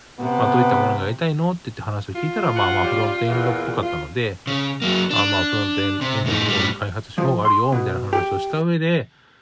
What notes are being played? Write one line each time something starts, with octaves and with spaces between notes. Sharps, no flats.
C3 B3
F4
F#5
G3 C#4
E2 A#2
F4
C#3
F#3 A#3
D4
C3
A2 D#4
A2 G3
F3
C6
B2
G4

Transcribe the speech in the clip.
まあ、どういったものがやりたいのって言って話を聞いたら、まあまあ、フロントエンドっぽかったので、あまあ、フロントエンドだとこういう開発手法があるよ、みたいな話をした上で、